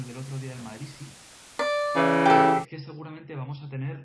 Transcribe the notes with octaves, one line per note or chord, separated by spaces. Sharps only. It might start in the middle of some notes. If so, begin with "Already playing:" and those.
D5
C#3 E3
G4 A4